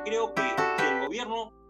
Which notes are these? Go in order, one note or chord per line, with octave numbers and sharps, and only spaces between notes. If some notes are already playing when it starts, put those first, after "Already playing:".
Already playing: D4 F#4
E4 G4
F#4 A4
G4 B4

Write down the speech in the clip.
Creo que si el gobierno